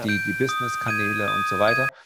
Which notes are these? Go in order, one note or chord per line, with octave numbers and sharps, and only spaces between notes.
G6 D7
D#6
G#6 D#7
D#6
G#6 D#7